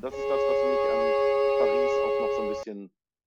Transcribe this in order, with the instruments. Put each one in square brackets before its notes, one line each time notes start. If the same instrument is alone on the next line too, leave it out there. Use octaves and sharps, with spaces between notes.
[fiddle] G#4 C#5